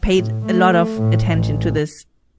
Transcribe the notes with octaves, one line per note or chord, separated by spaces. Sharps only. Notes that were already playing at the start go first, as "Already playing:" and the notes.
A2
A3
A2
A1